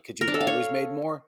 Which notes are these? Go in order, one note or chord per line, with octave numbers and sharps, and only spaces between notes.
A#4
D4
A4
F5
C#5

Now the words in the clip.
Could you have always made more?